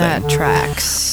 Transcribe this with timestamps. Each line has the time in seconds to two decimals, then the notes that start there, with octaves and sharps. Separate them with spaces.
0.22 D3
0.44 D3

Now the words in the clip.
That tracks.